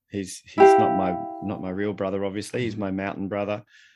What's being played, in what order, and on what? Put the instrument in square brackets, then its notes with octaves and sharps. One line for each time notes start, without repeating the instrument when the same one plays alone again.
[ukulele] E4 G4 F5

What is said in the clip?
He's he's not my not my real brother, obviously. He's my mountain brother.